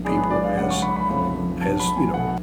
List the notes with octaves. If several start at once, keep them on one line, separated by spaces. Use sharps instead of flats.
A2 G#3 B3 D4 G#4
B4
D5
F5
C#2 C#3 G#3 C#4 F#5
C#6
B5
B5
F2 C#3 F3 A3 C#4 B5
B2 F#3 C#4 A5
B5
G#5
B2 A3 F#5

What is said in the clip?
people as as you know